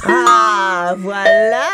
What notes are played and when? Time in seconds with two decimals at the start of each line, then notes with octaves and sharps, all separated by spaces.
0.09 F4
0.27 D#6
1.25 E5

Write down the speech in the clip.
Ah, voilà!